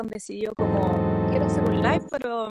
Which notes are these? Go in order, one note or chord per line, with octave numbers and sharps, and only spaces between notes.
E2 G#2 F#3 C4 D#4 A4